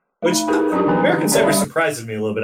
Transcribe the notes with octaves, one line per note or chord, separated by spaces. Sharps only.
A3 D#4
D#4 E4 G4 G#4 A#4 B4
F#3 C#4 D4 F4 G4
D3 E3 B3 B4
C#4 G4 C#5 D5 E5
G3 F5 B5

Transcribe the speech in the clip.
Which uh, American Sniper surprises me a little bit.